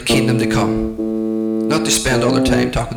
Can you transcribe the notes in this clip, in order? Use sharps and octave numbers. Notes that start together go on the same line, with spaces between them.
A#2
A2
A2
A#2
C3
B2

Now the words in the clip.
kingdom to come, not to spend all their time talking